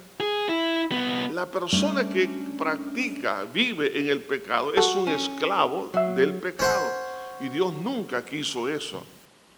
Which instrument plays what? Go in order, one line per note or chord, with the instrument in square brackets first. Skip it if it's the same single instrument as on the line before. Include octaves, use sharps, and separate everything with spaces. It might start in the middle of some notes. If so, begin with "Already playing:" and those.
[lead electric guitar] G#4
E4
C2 B3
[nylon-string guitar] G3 A3 C#4 D4 D5
[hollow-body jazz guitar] F#4 [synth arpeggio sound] A4
[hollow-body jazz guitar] C#4
[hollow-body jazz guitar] F#3 [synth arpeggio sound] E5 C7
[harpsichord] C#4 C5 F#5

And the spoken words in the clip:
La persona que practica, vive en el pecado, es un esclavo del pecado. Y Dios nunca quiso eso.